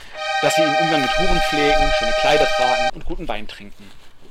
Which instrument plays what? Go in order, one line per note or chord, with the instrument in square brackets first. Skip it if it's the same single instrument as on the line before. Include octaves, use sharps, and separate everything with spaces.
[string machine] D#5 G5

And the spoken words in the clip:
dass sie in Umgang mit Huren pflegen, schöne Kleider tragen und guten Wein trinken.